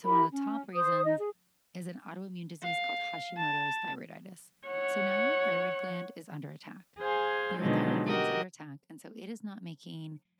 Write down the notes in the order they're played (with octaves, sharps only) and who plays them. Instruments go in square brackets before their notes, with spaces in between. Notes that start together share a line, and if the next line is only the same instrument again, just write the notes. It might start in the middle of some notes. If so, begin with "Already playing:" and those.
[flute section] E4 G4 A#4 B5
C#4
C5 D#6
D#4 D#5
G#4
[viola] F5
A5
[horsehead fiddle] C#5 F#5
[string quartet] G#4 C5 F5 G#5
B2 D3 D#3 F3 F#3 G#3
F#4 G4 A#4 D#5